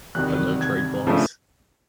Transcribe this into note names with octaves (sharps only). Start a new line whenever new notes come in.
E2 C3 D#3 G3 F#6
G#6
C#3 F3 A3 D4